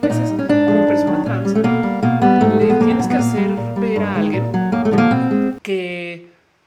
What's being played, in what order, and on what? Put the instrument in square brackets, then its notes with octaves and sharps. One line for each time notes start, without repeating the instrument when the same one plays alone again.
[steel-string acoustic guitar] D4
A#2 D#4
G3
C#4
G#2 D4
F3 G#3
G#2
D#3 F#3
A#2 C#4
G3
A3
B2 A#3
G3
B2 A#3
G3 B3
G#2 A3
F3 G#3
B3
F2 A#3
C4
D3 B3
F#3
B3
A#2 A#3
G3
A#2
G3
G2
D#3 G#3
A#2
F#3
F#2 A#3
A3
D3 F3 G#3
A#3
B2 C4
G#3